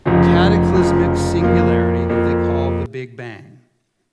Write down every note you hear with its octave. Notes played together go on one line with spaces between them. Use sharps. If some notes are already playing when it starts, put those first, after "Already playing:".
F1 F2 C#3 F3
F1 F2 C#3 F3
F2 F3 A#3
F2 F3 A#3